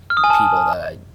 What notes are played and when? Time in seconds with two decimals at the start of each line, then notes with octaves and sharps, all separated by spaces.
0.10 F6
0.17 D#6
0.24 G#5
0.30 A5